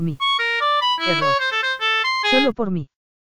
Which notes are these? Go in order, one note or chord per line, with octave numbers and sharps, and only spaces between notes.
C#6
A#4
D5
B5
E4
C#5
C5
A4
C5
A4
C6
G#4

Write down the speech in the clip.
mí. Error. Solo por mí.